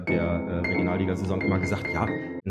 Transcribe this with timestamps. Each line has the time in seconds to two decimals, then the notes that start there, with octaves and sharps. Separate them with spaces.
0.07 E2 C3 F3 G#3 C#7
0.64 C7
0.74 C#2 C#3 E3 G#3 C#7
1.41 E2 C#3 F3 C7
1.63 C7
1.85 C7
2.07 F2 C3 D#3 A#6